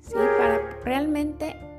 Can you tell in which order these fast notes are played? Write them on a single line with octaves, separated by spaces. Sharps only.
A#4 G4 G#4 C#5